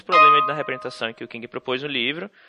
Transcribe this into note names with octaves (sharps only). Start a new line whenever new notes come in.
D#5 C6 D#6